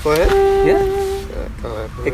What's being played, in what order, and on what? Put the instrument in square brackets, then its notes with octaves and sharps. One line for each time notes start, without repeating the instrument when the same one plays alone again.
[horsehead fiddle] G4